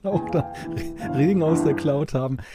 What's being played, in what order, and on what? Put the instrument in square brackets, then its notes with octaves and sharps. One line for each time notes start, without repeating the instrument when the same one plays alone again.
[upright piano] G5
E2 E3 G#5
F5
G5
E2 E3
G1 G2 E3 F5
G1 G2 E3